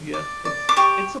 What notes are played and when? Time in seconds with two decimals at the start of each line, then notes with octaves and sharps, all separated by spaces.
0.14 D5
0.45 D5
0.69 D6
0.76 G4 C#6